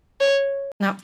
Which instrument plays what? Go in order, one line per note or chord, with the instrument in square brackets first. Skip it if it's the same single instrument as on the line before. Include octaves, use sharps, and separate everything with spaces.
[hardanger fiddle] C#5